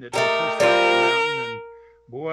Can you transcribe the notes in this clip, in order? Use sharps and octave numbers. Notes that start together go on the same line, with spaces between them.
A3 D#4 G4 A#4
G3 C4 F4 A#4 C5